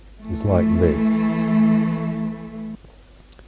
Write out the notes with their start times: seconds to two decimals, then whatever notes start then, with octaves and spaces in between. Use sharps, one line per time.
0.21 E3 A3